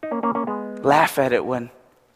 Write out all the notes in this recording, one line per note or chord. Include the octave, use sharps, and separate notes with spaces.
D#4
A#3 C#4
A#3 C#4
A#3 C#4
G#3 B3